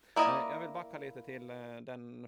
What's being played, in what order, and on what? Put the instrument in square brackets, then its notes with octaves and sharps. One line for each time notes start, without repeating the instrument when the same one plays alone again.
[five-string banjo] A#3 E4 D5 D#5